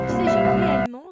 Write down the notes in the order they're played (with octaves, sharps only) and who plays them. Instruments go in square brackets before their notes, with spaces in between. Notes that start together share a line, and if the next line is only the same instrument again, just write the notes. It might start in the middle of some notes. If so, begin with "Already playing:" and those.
Already playing: [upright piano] C2 C5
A#2
G3 E5
F5
C2 E5
E5